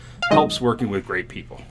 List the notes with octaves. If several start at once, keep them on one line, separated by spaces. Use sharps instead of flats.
F5
F#2 D#3 G#3 D#5